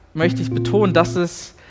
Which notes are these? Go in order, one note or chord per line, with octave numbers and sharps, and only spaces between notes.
A#2 C4
A#2 F4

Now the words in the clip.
möchte ich betonen, dass es